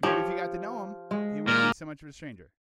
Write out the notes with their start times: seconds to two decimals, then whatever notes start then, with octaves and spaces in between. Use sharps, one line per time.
0.03 F3 G4 C#5
1.11 G#3
1.47 A#2 A#4